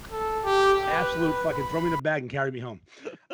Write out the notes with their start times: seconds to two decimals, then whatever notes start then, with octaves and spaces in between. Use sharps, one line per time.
0.12 A4
0.44 G4
0.92 B4
1.54 B5